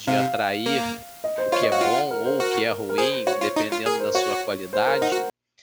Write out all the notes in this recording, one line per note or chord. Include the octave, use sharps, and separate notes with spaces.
C3 F5
A#3
D#5
C5
F4 C#5
D#5
F#4 F5
F4 F#5
A#4
C5
F#4 A#4
A#4
G#4 C5
F#4 C#5
F4
D#4
F4
G#4 A#4
C5
F#4 C#5
C5
A#4
D#4 F#5
F#4